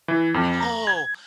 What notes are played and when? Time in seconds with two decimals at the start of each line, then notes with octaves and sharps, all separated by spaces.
0.08 E3
0.34 F2
0.61 A#5
0.87 G#6